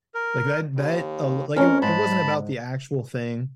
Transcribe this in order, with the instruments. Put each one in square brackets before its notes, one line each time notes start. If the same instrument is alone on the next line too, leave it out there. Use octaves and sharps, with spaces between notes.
[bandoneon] A#4
D#2
[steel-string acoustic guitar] F2 C#4 [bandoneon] A#4
[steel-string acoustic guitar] G#2 [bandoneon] A5 B5